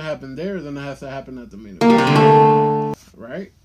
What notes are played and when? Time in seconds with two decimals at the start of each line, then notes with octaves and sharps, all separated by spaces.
1.81 A#3
1.90 G3
1.98 C3
2.07 D3
2.16 A3